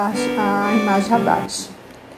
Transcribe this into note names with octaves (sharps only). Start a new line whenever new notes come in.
D3 B3 A#4
C4 F#4 D5
C3 F3 G3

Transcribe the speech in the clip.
a imagem abaixo.